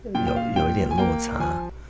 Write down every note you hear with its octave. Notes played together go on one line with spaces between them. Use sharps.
A#2 G5
G5
F5
A#2 G5
G#5
A#3 G5
F3 G#5